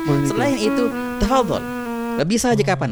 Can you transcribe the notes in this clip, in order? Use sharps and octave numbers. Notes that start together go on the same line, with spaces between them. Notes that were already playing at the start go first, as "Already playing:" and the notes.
Already playing: E4
C#4
B3
A#3
B3
A#3